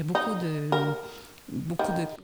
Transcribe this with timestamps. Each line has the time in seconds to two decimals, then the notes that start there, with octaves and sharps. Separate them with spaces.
0.15 D#4
0.72 A#4
1.79 D#3